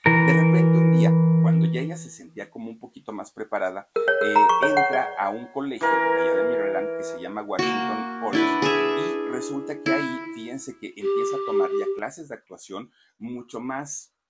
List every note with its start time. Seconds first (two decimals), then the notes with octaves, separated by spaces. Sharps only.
0.06 E3 A#4
3.96 A#4
4.08 C#5
4.21 A#4
4.36 A#5
4.49 C#6
4.63 C#5
4.77 F#5
4.93 D5
5.81 E3 A#4 G#5
7.59 A#3 F#4
8.33 D4 E4 B4
8.62 G#4 E5
9.86 E4
11.02 G4